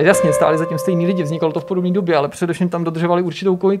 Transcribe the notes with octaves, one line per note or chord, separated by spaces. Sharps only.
C5 D5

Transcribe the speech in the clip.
Jasně, stáli zatím stejní lidi, vznikalo to v podobné době, ale především tam dodržovali určitou